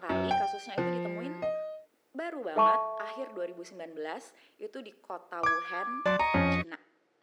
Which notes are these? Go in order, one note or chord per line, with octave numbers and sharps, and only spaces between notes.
F#2
G5
F3
D#5
A4 E5 A5 C#6
D6 G#6
F#3 D5 A5 C6 D6
D#5 A#5 C#6
F2 C#4